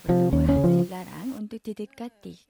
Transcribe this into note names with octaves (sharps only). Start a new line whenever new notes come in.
C3 F3
D#2 C#4
C#4
C#3
F3